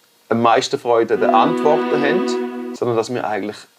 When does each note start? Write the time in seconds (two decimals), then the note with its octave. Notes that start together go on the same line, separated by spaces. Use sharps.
1.14 B3 E4 F#4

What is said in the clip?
am meisten Freude an den Antworten haben, sondern dass wir eigentlich